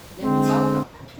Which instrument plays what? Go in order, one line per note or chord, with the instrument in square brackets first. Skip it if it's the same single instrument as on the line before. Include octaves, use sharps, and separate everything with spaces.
[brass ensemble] D3 G#3 C4